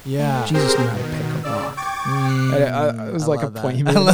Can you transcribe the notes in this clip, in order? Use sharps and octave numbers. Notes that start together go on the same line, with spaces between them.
A3
C4 G4 G#4 A#4 C5
B2 D#3
C#3 D5 E6
G5 C#6 D6 G#6 A6 D7
D6 F#6 C7 C#7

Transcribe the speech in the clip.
Yeah, Jesus knew how to pick a rock. Mm, And it, uh, it was I like a love point he made in the